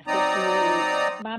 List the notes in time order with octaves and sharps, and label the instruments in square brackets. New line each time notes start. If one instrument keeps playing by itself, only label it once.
[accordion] F#3 C4 D#4 D5 A#5 D#6